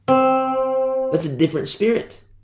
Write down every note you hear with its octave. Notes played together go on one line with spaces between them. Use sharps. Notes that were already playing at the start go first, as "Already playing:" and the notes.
C4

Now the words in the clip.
That's a different spirit.